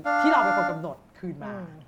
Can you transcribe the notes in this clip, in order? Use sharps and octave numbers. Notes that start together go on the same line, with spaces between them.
D4 F5